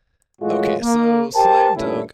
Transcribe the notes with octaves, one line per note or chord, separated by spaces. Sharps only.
F#2 A2 E3 G#3 F4 F#4
A#3
G4 A#4 C5 G5 A5
E2 G2 A#2 A3 C#4 E4